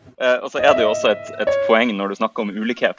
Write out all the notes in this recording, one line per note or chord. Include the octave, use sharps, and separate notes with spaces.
D#5
E5
D#5
C#5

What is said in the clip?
Eh, og så er det jo også et, et, poeng når du snakker om ulikhet,